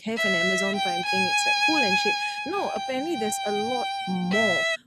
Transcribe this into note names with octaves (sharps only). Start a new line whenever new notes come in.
E5
G5
G#5
G5
G5
E5